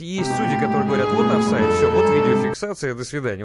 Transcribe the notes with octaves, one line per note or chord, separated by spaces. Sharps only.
C3 G4
B2
A#2
A2
G#2
G#2
G2 G#4
G#2
A2
B2
A#2
A2
G2
F2 A4
F#2 A4
G2
G#2
C3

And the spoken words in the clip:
И есть судьи, которые говорят, вот офсайд, все, вот видеофиксация, до свидания.